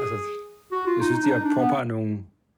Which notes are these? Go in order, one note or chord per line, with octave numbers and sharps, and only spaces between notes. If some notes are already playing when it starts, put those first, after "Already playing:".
Already playing: G#4
F#4
F4
D#4
D#4
D4
D#4
D4
B3